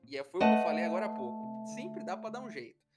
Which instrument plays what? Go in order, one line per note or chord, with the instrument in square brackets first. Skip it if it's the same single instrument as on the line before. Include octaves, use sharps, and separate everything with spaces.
[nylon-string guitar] A3 B4 D#5 F#5 A5